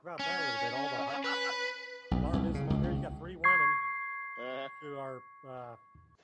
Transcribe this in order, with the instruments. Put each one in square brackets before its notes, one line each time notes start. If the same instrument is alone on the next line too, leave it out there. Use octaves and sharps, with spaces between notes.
[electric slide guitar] C#4
B4
[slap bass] B1
C2
C#3
C#2
C#2
[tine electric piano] C#6 G#6 C7